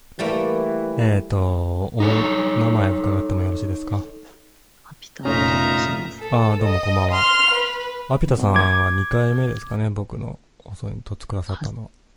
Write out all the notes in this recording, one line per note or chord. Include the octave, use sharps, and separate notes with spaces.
E3 G3 A3 A#3
D#4 A4 C#5
F1 A#2 A3 C#4 D#4 F4 E5 A#5
A4
D#5
C6 F6
B4
D6 G#6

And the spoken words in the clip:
えっ、ー、と、お名前伺ってもよろしいですか？アピタと申します。ああ、どうもこんばんは。アピタさんは2回目ですかね、僕の放送にとってくださったの。